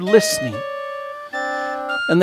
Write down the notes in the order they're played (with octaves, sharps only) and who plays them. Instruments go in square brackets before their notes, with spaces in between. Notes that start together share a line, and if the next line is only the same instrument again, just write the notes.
[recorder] D#5
[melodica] D4
[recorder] C#5 [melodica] D5
[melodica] C4 D4 [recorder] A6
[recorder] F6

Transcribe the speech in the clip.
listening. And